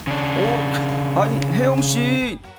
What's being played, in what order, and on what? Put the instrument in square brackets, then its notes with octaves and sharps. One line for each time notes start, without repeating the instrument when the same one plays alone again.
[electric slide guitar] C#3 D4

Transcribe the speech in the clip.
어, 아니 혜영 씨